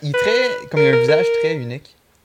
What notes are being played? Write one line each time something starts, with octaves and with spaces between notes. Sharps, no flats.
B4
A#4
A#4
A#4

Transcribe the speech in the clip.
Il est très. Comme il a un visage très unique.